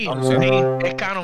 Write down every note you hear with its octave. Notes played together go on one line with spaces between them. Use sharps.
C3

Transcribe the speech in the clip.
sí, ¿no? Sí. sí, es canon.